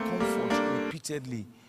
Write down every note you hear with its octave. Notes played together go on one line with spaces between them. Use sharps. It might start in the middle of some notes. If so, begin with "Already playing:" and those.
Already playing: A3 A#3 C4
G3 A#3
A#3 D4